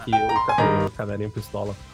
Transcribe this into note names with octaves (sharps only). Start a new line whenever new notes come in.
G5
A#5
C6
G#5
G2 D#3 A#5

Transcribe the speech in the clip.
que o, o Canarinho Pistola